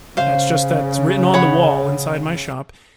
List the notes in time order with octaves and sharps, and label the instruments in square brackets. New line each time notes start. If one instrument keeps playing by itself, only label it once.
[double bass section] C#3 [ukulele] C5 F5
[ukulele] C#5 F#5 B5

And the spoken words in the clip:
That's just that's written on the wall inside my shop.